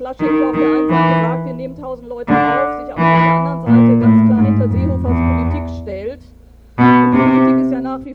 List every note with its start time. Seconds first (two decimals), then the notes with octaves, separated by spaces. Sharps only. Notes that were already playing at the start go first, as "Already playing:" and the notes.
0.20 D#3
0.54 D#3
0.89 E3
2.28 D3
2.97 E3
3.66 A#2
4.01 A2
4.35 G#2
4.70 F2
5.05 E2
6.78 B2
7.12 C3